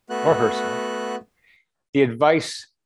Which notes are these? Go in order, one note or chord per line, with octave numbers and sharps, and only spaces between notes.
A3 B3 F#4 F#6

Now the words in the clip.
or herself. The advice